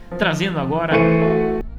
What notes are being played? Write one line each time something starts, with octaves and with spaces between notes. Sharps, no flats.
F3
E3 A3 C5 C#6 C#7 D#7
A3 F#4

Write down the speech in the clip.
trazendo agora